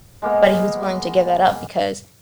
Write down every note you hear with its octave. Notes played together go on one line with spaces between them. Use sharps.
G#3 A#3 B3